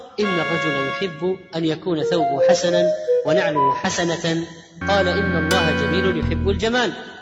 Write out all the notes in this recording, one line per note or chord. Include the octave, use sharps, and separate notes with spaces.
C#5 F5
A#4
F5
C5
C#5
D#5
B4
D#5
D5
B5
F2 C#4 G5
F1
A#3 B4
E1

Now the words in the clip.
إن الرجل يحب أن يكون ثوبه حسنا ونعله حسنة. قال إن الله جميل يحب الجمال.